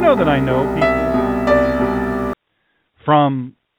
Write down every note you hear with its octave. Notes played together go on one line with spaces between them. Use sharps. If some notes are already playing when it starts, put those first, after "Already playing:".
Already playing: C2 B2 G3
C2
B2 G3
C2 E5
B2 G3
C2 D5
B2 G3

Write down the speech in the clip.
know that I know people from